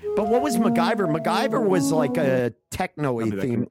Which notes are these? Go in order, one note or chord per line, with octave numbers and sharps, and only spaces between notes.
G#4
F5
A#3
E5
A3
D#3
C#4
B3
F#3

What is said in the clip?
But what was MacGyver? MacGyver was like a techno-y Probably like theme.